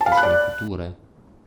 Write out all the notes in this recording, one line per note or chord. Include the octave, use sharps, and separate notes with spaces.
A5
F5
B5
F#6
D5